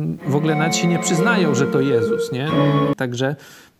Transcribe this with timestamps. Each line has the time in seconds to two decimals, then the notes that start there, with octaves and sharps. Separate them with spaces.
0.19 F3 F#3 A3
0.48 F#5
1.17 A#4
2.47 D3 E3 C#4 C#6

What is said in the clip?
w ogóle nawet się nie przyznają, że to Jezus, nie? Także